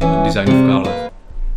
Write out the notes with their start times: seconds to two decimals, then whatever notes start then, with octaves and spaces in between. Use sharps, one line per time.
0.01 E3 C#4
0.46 C3 G3
0.84 A#3 B4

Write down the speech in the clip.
designovka, ale